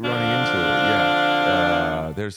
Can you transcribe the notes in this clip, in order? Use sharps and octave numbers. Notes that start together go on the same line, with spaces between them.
D3 F3 C4 D4 F5